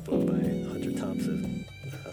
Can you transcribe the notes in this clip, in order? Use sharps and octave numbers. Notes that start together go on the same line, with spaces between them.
E3 F#3 G#3 B3 C#4